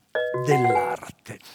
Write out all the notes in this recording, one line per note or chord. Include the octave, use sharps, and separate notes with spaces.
B4 D#5
F#4
F#4 F#5
F#5
B4
G#5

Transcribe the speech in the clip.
dell'arte.